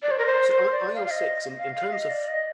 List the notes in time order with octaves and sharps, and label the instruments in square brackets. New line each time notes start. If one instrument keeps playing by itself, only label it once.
[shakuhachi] D5
C5
A#4
C5
D5
F5
F5
D#5
F5
F5
D#5
D5
D#5